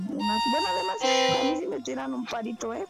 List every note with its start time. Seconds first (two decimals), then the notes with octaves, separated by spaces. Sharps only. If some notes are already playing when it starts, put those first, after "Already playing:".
0.21 A#5
1.01 C4 B4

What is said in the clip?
Unas... Bueno, además, a mí sí me tiran un parito, ¿eh?